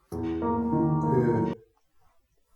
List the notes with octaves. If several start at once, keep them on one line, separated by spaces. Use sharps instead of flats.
E2
A#3
D#3
A#3
F#3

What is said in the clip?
äh,